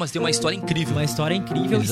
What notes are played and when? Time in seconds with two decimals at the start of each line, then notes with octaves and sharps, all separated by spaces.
0.19 A#2 A#4
0.40 A#2
0.63 F3
0.85 A#2
1.07 A#2
1.29 A#2
1.50 C3 F#4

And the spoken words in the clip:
mas tem uma história incrível. Uma história incrível Exato.